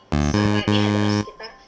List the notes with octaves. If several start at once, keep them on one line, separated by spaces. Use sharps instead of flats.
D2
G#2
G#2